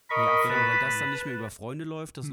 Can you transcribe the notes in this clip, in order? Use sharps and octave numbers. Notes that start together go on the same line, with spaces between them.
A#4 D#5 B5 C#6
B4 A5